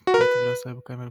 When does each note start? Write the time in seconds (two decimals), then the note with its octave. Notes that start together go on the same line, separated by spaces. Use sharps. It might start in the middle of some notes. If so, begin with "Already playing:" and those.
0.07 F#4
0.14 A#4
0.21 B4